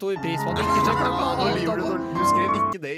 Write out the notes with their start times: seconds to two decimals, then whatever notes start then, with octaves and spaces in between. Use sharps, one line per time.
0.16 C#3 A5
0.33 G#3 A#5
0.49 E2
0.61 C6
0.66 C#3
0.83 E3 B5
0.99 C#3
1.16 C#3
1.32 G#3
1.49 E3
1.66 E3
1.82 C4
1.99 C4
2.15 G2 C6
2.32 A3
2.48 C#6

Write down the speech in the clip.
stor pris på at ikke ser klokka Ja, nå lyver du, du skrev ikke det